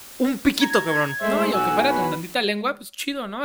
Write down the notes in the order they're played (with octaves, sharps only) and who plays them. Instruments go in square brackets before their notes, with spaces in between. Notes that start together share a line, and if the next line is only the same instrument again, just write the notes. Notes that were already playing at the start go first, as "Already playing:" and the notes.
[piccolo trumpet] A#5 [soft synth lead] G#6
[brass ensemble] G#3 A3 C5 [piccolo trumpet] E5
[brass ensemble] B1 F#4 [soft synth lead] G#5 [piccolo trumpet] E6
[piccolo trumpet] B4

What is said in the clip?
un piquito, cabrón. No, y aunque fuera con tantita lengua, pues chido, ¿no?